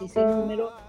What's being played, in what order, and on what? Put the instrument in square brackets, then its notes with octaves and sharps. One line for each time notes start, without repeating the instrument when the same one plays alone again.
[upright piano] A3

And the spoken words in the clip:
ese número